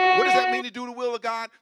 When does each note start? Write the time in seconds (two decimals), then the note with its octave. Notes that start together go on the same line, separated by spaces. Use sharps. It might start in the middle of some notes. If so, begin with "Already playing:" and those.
Already playing: F#4